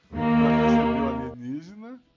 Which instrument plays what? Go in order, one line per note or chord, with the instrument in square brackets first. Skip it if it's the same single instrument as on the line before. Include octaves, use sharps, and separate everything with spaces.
[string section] D#2 A#3